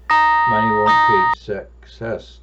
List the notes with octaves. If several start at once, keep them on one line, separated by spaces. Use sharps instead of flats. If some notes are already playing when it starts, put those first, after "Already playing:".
A#5 D#6 A#6
A#5 D#6 A#6